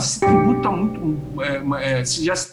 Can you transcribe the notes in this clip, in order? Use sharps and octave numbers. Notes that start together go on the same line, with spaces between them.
B1 D4 G4 C#7